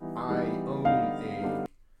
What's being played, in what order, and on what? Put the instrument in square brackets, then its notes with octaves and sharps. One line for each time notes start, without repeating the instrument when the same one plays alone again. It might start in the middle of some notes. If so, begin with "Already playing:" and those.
Already playing: [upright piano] E3 G3 B3 D#4
E3 G3 B3 D#4
[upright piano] D3 G3 B3 D#4 [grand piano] F5
[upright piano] D3 G3 B3 D#4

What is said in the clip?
I own a